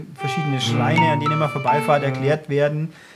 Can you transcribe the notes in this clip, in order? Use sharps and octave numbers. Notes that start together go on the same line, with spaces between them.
G4
A#2 D3
A#5 C#7
D5 E6
A#3 A4 A5
C3